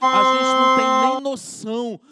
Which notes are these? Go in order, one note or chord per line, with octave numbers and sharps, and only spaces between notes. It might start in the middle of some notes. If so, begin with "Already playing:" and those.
C4 C6